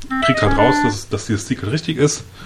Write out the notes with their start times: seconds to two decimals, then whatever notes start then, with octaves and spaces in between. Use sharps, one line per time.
0.10 C4
0.22 E5
0.34 D#5
0.46 C#4
0.57 D4